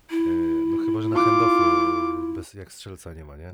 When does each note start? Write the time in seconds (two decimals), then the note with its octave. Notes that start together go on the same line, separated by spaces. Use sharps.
0.10 E4
1.12 F4 D6